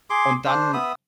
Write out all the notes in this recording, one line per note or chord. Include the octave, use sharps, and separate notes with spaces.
G#4 C6 D6
D4 C5
B3 E5 B5 D#6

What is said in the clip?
Und dann,